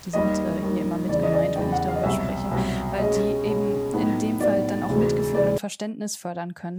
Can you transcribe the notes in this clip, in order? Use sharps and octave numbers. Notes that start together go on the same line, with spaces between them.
D#2 D#3 G3 D#5
D#2 D#3 G3
E2 C#3 E3 D5
D#5
D5
E2 C#3 E3 G5
F#5
F5
D#5
C2 B2 F#3 E5
C2 B2 F#3
B2 G#3 C#4 D#5
B2 G#3 C#4
A2 F#3 B3 D#4
A2 F#3 B3 D#4 D5
D2 C3 E3 G#3
C3 E3 G#3 D5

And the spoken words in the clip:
Die sind äh, hier immer mit gemeint, wenn ich darüber spreche, weil die eben in dem Fall dann auch Mitgefühl und Verständnis fördern können.